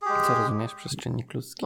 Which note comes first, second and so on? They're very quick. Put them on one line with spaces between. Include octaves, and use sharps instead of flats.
G#4 G4 G#3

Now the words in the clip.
Co rozumiesz przez czynnik ludzki?